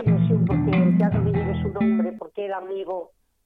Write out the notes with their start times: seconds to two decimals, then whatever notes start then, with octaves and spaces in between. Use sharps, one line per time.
0.06 A#2 E3 F3 A3
0.50 B1 E2 D#3 D4
0.76 F3 G3 G#3 B3
1.11 G1 E2 A#2 E3
1.33 E1 E3
1.81 A3